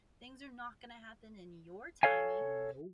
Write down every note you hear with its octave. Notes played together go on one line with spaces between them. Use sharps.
A4 C#5 F5 G#5